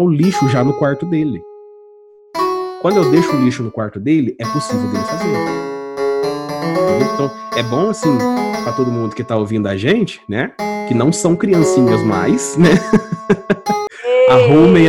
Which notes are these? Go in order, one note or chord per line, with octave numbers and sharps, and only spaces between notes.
A4
G#4
E4
F#4
G#4
F#4
E4
D4
A3
B3
A3
A3
G#3
E3
C#3
C#3
D3
D3
E3
F#3
G#3
A3
A3
B3
B3
G#3
A3
G#3
G#3
F#3
E3
C#3
A3
G#4